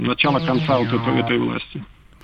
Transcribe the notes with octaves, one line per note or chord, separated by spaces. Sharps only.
E3
E3
D#3
A#2